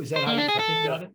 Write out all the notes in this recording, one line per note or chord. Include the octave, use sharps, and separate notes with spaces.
C5
A#3
D4
G#4
A4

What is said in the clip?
Is that how you think about it?